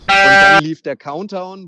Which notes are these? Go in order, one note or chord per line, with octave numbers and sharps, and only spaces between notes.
G3